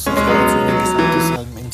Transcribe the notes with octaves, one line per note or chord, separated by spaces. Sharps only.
G#3 C#4
G#3 C#4
F#3 B3
F#3
E3